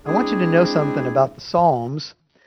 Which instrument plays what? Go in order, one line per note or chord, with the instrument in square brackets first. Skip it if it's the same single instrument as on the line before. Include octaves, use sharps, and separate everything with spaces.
[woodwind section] G#3 C4 D4 E4 G#4